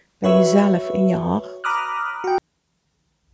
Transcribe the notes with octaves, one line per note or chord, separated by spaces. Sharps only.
F#4 B4 C#5 E5
A#5 B5 D6 D#6 F6 F#6
F#4 G5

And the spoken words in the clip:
bij jezelf in je hart.